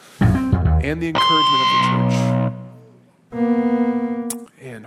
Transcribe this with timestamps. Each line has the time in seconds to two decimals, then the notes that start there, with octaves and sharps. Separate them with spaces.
0.21 A#1 F#2 A2 E3
0.35 C4
0.52 F2
0.65 D#2
1.15 B1 C6
3.34 A#3 B3